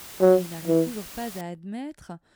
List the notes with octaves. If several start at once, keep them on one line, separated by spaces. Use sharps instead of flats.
F#3
E3